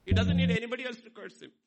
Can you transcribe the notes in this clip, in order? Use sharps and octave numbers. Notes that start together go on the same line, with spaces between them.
F#2
F3